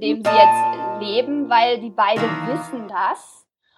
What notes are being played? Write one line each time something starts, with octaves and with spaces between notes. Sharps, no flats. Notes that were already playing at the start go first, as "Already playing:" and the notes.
A#2 D#5 A5
D#3 E3 A#3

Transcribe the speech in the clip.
dem sie jetzt leben, weil die beide wissen das